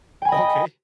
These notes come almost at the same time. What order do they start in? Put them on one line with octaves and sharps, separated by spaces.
G5 G#5 B5 D#5